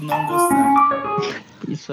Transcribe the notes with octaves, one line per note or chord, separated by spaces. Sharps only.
A5
F4
C#4
C#4
D6
C#5
G#4
F#4